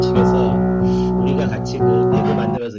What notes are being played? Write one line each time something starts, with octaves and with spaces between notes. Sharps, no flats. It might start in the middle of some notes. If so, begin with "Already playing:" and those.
Already playing: B1 B2 F#3
B1
B2 F#3
B1
B2 F#3
B1
B2 F#3
G#1